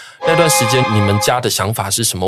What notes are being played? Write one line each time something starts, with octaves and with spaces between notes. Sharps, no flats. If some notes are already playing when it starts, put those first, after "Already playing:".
C5 G#5 A5 C6 D6 D#6